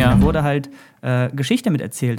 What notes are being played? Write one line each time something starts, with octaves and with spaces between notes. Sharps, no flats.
A#2
G3
C#4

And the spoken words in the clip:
Ja. Da wurde halt äh, Geschichte mit erzählt.